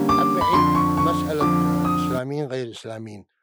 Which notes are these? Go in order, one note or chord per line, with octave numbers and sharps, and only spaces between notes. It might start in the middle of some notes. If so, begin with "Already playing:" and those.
Already playing: D3 G3 A#3 C#4
D6
B5
F2 D3 F3 C6
C#6
C#6
F2 D3 F3 D6
D#6